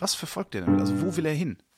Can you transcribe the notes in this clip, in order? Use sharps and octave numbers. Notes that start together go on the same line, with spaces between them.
G2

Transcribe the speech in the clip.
Was verfolgt er damit? Also wo will er hin?